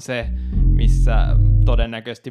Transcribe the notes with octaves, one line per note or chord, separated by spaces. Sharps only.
B1
F1
D1
G#2